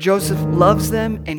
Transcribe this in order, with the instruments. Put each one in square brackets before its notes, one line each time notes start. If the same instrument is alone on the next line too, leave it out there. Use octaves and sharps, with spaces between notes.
[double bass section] D2 G#2 D#3 E3 F#3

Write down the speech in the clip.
Joseph loves them and